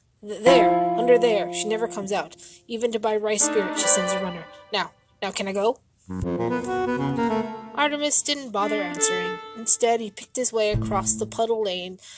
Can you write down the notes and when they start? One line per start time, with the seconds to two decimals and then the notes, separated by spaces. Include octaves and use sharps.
0.47 F3 E4
3.37 A3 D4 D#4
3.79 B4 C5 D5 G5 B5
6.09 F#2
6.22 F2
6.38 A#2
6.50 B3
6.64 F#4
6.86 B3
6.98 C#3
7.17 A#3
7.29 A3
8.60 D4
8.98 A4
10.74 A2 A3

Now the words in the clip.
There, under there. She never comes out. Even to buy rice spirit, she sends a runner. Now, now, can I go? Artemis didn't bother answering. Instead, he picked his way across the puddle lane